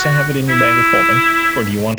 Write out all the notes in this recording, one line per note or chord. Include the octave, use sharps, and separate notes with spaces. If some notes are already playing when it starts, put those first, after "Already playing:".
Already playing: F#4
E4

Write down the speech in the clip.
to have it in your bag of holding, or do you want